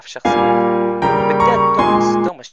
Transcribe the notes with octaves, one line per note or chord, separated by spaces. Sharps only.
A#2 G3 A#3 F5 G#5
C#3 G3 A#3 G5 A#5
A#5 C#6
A#2 G#3 G#5 C6